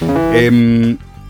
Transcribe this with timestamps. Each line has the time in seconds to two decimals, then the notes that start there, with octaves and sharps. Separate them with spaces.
0.01 E2
0.08 C#3
0.15 E3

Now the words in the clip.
Em,